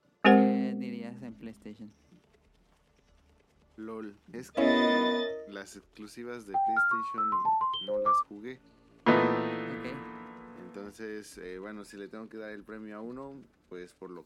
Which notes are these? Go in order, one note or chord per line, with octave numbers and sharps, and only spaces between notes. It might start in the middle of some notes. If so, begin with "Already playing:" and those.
G#3 C4 G4 A#4 C5 F#5
B3 C#4 E4 A#4 D#5 A6
G5
F6
C#6
E6
C6
A5
C6
G7
C5
D6
A#2 E3 A3 B3 D#4